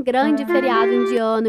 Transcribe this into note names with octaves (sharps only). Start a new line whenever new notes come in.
A3
F4
G4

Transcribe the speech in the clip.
grande feriado indiano